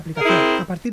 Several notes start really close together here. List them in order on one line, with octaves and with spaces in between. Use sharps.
A#4 G#4 E4 C4